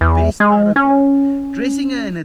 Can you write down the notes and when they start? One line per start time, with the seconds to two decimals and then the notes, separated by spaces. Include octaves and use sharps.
0.01 E2
0.40 G#3
0.76 C#4